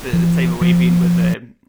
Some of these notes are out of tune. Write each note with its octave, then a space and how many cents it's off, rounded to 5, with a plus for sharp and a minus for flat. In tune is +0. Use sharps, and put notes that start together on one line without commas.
F3 -40
F3 -5